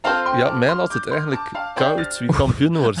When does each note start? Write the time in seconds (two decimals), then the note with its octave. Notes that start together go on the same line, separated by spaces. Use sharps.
0.04 C4 F4 A4 C5 F5 A5
0.26 G5 C6
0.39 F6
0.47 A5 D6
0.69 C6 F6
0.90 D6 G6
1.11 C6 F6
1.33 A5 D6
1.55 F5 A5
1.76 D4 G4 C5 D5 G5
1.98 F6 A6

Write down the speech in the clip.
ja, mij laat het eigenlijk koud wie kampioen wordt.